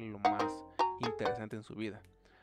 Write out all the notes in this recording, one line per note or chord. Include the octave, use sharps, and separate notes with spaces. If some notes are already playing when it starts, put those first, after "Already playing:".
D#4 F5 F#5
C4 D#4 A#4
F#4 G#5 A#5
G#4 A4
B4 D5 F#5